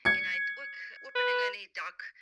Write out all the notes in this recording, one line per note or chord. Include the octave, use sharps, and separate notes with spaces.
G#6 C#7
B4